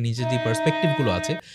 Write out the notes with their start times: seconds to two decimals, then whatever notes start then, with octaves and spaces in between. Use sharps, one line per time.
0.22 D#4 E5